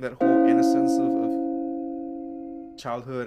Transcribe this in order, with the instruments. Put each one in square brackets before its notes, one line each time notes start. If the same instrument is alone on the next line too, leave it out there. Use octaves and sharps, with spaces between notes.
[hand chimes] C#4 E4 C5 F5